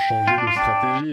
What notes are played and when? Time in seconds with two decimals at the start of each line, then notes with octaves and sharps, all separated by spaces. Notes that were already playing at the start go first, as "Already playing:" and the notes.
Already playing: G5
0.28 F4
0.38 D4
0.47 F4
0.57 D4 G5